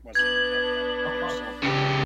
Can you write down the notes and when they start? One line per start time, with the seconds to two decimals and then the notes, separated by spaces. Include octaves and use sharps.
0.15 B3 D4 G#6 F#7
1.63 C#3 G4